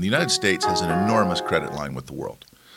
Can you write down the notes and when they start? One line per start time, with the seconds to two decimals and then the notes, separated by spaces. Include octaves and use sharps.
0.18 F#4
0.62 D#4 F#4 G#4
0.89 F4 F#4 C#5
1.10 C5